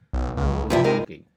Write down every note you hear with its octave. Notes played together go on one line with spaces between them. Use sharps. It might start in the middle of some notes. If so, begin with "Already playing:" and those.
B1
C#2
G2 C3 F3 E4
G#3 D#4 A#4